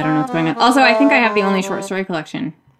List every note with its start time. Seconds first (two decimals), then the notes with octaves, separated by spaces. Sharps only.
0.01 C4
0.27 B3
0.55 A#3
0.81 A3
1.22 G#3
1.62 G3